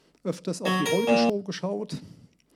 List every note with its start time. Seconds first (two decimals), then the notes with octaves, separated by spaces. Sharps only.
0.65 F#3
0.86 A#4
1.07 A#2